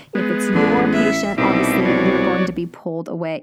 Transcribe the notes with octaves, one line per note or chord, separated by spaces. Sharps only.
G#3 B3
A1 D3
E5
C2 B2 D#4 E5 D6
F#3 C#5 D5